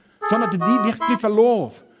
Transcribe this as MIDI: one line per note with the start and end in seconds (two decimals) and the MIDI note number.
0.22 0.51 68
0.22 0.51 69
0.61 0.87 66
0.61 0.87 75
1.01 1.15 64
1.01 1.15 76
1.01 1.15 84